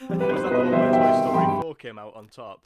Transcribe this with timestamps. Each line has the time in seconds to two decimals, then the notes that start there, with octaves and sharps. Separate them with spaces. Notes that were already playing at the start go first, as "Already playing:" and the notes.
Already playing: C4
0.10 G3
0.20 B4
0.31 D#4 C5
0.45 C5
0.51 B2 B4 D#5
0.72 G3 C5 E5
0.93 D#3 E5 G5
1.14 C3
1.27 C6
1.34 G2 G5 B5